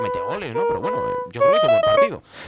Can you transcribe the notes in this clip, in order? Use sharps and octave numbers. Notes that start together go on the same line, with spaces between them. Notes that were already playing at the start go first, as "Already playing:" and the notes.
Already playing: B4
A#4
B4
C#5
D#5
E5
D#5
C#5